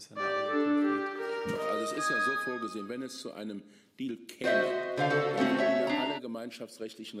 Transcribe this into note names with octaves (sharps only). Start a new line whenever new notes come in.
G4 D5
D4 A4
G4
A#4
D#5
G#5 D#6
F#4 C5 D#5 E5
D3 C5 F5
F#4 A4
A3 C4 C#4 F#4
C#5 E5
D4 A#5